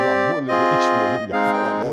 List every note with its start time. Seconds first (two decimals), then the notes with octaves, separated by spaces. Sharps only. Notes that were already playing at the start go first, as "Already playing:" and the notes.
Already playing: C4 G4 D5
0.48 C4 F4 G#4 D#5
1.32 G#3 C4 D#4 G#4 F5
1.53 G5